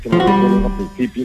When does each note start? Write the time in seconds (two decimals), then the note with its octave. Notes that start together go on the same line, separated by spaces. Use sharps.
0.12 F3
0.20 F#4
0.27 G3